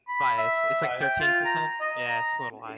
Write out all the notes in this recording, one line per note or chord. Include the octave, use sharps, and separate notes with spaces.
B5
E5
G5
F4
A#5
D#5
A#5